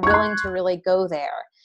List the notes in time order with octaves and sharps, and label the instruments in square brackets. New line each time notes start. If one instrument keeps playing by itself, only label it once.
[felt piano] C#6
G#6
F#6
C6